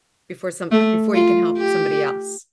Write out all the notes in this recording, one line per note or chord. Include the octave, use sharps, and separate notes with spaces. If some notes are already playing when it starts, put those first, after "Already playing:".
A3
F4
G4